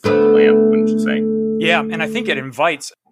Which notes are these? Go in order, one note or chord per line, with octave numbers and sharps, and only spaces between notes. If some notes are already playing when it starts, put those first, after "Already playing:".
D2 A3 B3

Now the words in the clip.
from the land, wouldn't you say? Yeah. And I think it invites